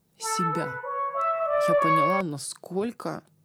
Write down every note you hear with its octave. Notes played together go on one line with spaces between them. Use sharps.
A4
B4
C#5
E5
D5
C#5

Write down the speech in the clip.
себя. Я поняла, насколько